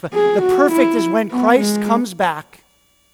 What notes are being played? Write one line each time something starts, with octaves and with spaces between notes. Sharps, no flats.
G#4
F#4
E4
B3
G#3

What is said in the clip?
But the perfect is when Christ comes back